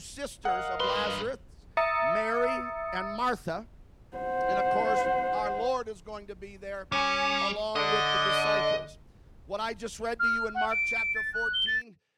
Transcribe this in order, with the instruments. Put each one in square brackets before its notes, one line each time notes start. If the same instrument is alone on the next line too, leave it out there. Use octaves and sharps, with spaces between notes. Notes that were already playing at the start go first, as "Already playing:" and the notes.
[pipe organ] A#4 D#5 F5 [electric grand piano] F#5
[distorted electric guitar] G2 C6 [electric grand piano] B4
[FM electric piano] E5 A#5 D#6 E6 A6 C#7
[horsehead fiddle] C5 F#5
[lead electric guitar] G3 [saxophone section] C#4
[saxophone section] D3 [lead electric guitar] D#5
[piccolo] F6
F#5
D7
A6
F#6
G7
A6